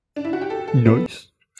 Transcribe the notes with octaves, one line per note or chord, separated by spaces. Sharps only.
D4
E4
F#4
G4
A4
A4
B3